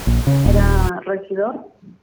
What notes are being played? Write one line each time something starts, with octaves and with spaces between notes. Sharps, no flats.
A#1
C#3
D#1